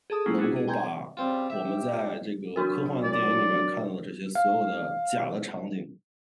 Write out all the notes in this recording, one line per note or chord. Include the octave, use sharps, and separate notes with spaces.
G#4 A4 A5 D#6
F#3 G#3 A#3 C#4 E4 F4
B3 D4 E4 F#4 G#4
G#4
G5 G#5 A#5 C6 G6 G#6
C#3 G3 C4 F4
B1 G4 E5
F#3 D4 F#4 A#4
D5
F5